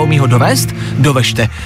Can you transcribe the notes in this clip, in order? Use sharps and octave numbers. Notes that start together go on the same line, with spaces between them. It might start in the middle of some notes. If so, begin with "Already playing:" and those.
Already playing: A#2 F4
E3
A2
A2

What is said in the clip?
umí ho dovést, dovežte.